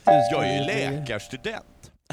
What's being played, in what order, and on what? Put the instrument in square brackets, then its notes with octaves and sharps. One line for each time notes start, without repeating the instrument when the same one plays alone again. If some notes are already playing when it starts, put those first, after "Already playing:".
[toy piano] D5 F5 G5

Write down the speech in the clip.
Du Jag är ju läkarstudent